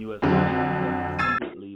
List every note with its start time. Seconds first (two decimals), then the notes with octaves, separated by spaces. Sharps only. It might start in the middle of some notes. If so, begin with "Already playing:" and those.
0.22 F2 D3 F#3
1.19 E6 G#6 A6 C7 D#7